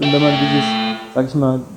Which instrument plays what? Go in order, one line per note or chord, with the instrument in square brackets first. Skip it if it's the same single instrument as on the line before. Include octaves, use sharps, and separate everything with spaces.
[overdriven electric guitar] A3 G5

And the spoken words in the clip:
Und wenn man dieses, sag ich mal,